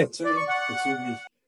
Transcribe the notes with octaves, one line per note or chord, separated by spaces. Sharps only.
D5
C#6
F#5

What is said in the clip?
erzählen bezüglich